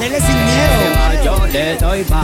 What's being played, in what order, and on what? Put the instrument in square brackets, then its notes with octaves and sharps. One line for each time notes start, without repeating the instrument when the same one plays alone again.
[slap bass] D#2 C#3 [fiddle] E4 G4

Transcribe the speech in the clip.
Dele sin Ella miedo. quiere más, yo le doy más.